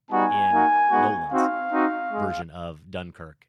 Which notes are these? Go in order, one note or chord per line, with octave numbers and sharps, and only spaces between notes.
G3 B3 D#4 F#4 G#5
A#3 D#4 F#4
G#3 B3 D#4 F#4
C4 D#4 F#4 F5
C4 D#4 F#4
G#3